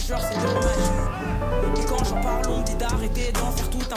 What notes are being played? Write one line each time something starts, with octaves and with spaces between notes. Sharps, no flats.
G1 E5
E5
G2 F3 A3
C5
A1 C5
G2 F3 A3
A1
G2 F3 A3
E2 D5
B4
D3 G3 A4
A4
E2 A4
G5
D3 G3 G5
F5
B1 E5
A2 E3 A3
B1
A2 E3 A3
E1
E2 C3 F3 A3
E1